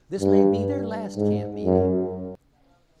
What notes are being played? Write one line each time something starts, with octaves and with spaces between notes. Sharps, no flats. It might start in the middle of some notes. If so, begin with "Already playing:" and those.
G2
G#2
F#2